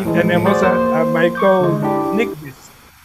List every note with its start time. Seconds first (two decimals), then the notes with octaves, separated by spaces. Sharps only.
0.05 A2 E3 G#3
0.45 F#4 G#4 C5 D5
0.63 F3 A#3 C5
1.35 C#6 D6 G6
1.60 D3 G#3
1.83 D4 E4 G4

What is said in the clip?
Y tenemos a, a Michael Nickbis,